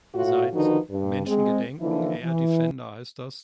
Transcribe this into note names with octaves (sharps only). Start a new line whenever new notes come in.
A2 F4 F#4
D3 D#3 F3 D#4 F#4 B4
G2
G#3 C4 G#4
D3 E3 F3 A#3 D#4 E4
E3